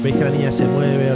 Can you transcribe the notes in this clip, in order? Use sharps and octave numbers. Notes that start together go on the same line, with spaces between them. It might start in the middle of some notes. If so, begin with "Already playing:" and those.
Already playing: A#2
F#3 A#3
A#2
F#3 A#3
A#2